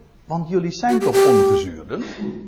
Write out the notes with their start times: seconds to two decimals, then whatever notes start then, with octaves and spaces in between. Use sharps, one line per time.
0.89 F#4
1.01 G4
1.12 G4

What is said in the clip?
want jullie zijn toch ongezuurden?